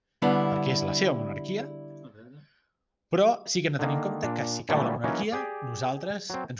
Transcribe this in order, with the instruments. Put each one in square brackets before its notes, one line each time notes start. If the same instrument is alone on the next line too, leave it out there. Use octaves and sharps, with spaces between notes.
[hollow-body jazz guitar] D3 G3 B3 D4 E4
[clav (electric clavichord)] D3 D#3 A#3
A#2 D4
A#2 D3 E3 F#3 G3 A3
E3 F#3 A#3 C#4 D#4
G4 G#4 D5
F#3 C4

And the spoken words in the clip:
perquè és la seva monarquia. Però sí que hem de tenir en compte que si cau la monarquia, nosaltres ens